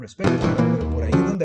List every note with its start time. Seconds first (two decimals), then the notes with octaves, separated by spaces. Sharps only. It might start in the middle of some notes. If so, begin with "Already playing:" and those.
0.24 G2 B2 E3
0.41 E1 A#1 G2 E3
0.58 A#2 E3 A#3
0.81 D#2
1.12 D3 F3 F#3 C#4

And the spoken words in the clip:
respecto, ¿verdad? Pero por ahí es donde